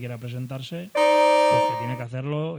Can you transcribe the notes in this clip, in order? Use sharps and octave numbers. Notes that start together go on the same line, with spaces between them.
D#4 C5 D5